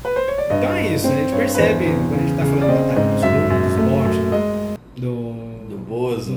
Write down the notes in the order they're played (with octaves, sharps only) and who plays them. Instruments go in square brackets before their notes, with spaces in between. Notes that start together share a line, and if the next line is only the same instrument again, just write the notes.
[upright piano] B4
C5
C#5
D5
G2 D#5
G2
C4
G2 C#5
B4
E2 C5
E2
C#3
C#3
D5
C4 D#5
G#2 D#5
F#2 E5
F#2
A3
F#2
G#3 D#5